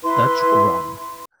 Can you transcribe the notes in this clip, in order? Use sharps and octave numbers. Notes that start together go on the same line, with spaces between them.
E4 B4 C6